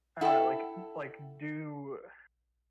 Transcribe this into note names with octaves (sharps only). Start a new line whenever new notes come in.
E4 A4 F#5 G5